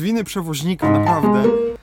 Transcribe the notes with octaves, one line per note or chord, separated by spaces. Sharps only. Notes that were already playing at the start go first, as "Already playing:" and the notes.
G#2
A5
G#3
A#3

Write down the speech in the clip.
winy przewoźnika, naprawdę,